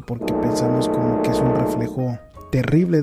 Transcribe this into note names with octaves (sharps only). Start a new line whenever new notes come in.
B1 A#2 D#3 G#3 A3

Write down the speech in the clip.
porque pensamos como que es un reflejo terrible